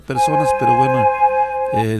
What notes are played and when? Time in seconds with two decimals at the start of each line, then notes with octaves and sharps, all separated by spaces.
0.13 C5 G#5